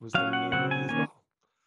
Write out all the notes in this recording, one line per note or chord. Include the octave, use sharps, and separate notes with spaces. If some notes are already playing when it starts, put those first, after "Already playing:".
F#3 C#4 F5
F#5
C#3 F#3 C4 F#5
G#5
D#3 A#3 C#4 G#5